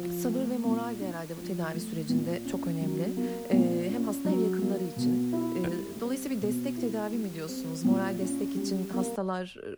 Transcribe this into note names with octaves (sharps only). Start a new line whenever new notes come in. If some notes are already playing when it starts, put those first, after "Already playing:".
Already playing: F3
A3
A#2
D4
F3
A3
A#2
C#4
F#3
A#3
A#2
C#4
F#3
A#3
B2
E4
G3
C4
B2
E4
G3
C4
A#2
C#4
G3
A#3